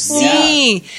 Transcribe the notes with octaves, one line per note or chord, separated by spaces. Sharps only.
D4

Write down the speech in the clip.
Sim,